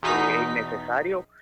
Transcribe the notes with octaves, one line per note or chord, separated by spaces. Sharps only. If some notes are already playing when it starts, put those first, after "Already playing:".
E2 B2 D#4 B6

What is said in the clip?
e innecesario